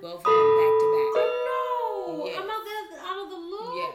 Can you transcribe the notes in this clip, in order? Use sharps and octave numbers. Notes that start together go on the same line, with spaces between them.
A4 B5 D#6
B4 D#5